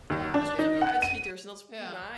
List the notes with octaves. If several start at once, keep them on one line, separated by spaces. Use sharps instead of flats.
D#2
D4
D#4
F#5
D#7